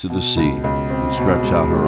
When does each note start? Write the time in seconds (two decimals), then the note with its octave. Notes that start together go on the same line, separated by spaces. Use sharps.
0.10 B2
0.37 C#2
0.64 C#2
0.90 C4
1.17 B2
1.43 G#3
1.70 G#3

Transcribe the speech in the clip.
to the sea and stretched out her